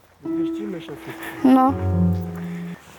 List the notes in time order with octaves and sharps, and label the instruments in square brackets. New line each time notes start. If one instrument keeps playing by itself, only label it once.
[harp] E4
G#6
G#4
F#2
F3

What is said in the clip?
Zmieścimy się. No.